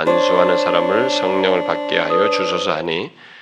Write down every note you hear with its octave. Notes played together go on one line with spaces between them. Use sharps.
D4 C5 C#5
B4 D#6